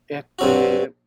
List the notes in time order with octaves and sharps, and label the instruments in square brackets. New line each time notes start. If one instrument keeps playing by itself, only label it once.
[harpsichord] G2 F#3 C4 F#4